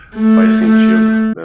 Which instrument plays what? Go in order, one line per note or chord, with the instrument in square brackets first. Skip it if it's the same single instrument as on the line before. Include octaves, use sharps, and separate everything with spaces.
[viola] A3
A3